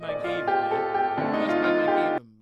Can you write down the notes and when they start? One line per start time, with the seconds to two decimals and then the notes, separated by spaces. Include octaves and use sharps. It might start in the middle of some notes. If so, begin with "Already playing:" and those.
Already playing: A#2 A3 D#5
0.09 D5
0.24 F4
0.47 G4
0.71 A4
0.94 G4
1.18 D3 A3 D4
1.33 D#4
1.49 F4
1.64 F4
1.88 G4